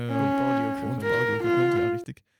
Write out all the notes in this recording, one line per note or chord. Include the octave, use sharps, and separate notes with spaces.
C#4
A#4
F4